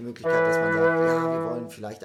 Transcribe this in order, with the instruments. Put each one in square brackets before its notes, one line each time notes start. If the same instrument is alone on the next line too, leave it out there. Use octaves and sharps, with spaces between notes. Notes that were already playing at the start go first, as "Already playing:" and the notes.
[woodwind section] E3 [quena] B4